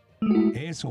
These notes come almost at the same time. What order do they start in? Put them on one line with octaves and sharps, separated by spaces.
A3 G#3 F#4 E4